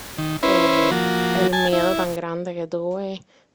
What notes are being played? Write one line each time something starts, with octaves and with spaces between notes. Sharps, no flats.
D#3
C#4 E4 B4 C5
F3 A#3 F#4
G#5 A5
E4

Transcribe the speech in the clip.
Eh, el miedo tan grande que tuve,